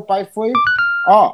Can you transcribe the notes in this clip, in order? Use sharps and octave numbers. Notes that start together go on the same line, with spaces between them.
D6
F#6
F6